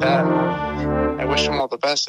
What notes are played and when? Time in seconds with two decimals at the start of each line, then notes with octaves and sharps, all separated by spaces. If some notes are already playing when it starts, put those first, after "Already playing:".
Already playing: F2 C3 D#3
0.12 D4
0.44 D2 D3
0.76 C4
1.10 D2 D3 D4